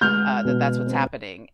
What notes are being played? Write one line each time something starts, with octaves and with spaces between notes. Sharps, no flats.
G#3 F6 G6
B2
C4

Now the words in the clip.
uh, that that's what's happening.